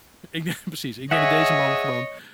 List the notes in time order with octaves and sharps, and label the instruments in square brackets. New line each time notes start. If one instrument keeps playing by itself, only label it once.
[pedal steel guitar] G#4 E5 F#5 [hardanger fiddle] C#5 D#5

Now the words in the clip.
Ik denk, precies. Ik denk dat deze man gewoon